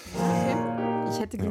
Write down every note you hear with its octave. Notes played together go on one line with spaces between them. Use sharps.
D#3 F3 A#3 F4 G#4 C5
A#2
A#3 F4 A#4 C#5
A#3 D#4 G4